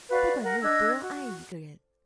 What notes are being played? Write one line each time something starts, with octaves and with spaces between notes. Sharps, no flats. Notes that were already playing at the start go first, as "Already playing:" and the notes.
F#4 B4 D5 F5
A#4 F#5 F#6
D4 D#5 E6 G#6
F#4